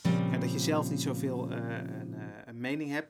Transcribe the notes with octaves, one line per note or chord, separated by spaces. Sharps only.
A#2 C#3 F3 G3 C4